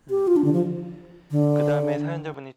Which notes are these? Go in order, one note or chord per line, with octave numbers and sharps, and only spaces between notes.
G4
F4
D4
D3
F3
D3